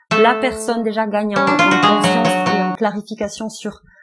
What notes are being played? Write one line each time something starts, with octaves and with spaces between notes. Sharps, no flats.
A3 A4
C#4
D4
F4
F#4
G#3 G#4
F#3 F#4
F#3 F#4
F#3 F#4